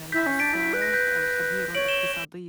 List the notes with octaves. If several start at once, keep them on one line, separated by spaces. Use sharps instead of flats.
E4 G6 B6
C#4
D4 B6 D7
E4
B4
A#6
G6 B6
C#5 D7 F#7
E7 G7